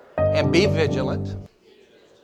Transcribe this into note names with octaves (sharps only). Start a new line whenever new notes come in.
G1 D#5
F2 D3 G3
G1 D5
F2 D3 G3
G1